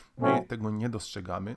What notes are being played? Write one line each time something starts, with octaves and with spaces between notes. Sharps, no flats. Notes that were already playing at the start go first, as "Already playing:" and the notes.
A2 F#3 A3 C4 C#4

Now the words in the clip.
My tego nie dostrzegamy.